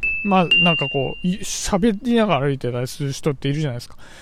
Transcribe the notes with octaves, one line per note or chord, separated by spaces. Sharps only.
E7
F7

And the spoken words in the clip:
う、まあなんかこう、喋りながら歩いてたりする人っているじゃないですか。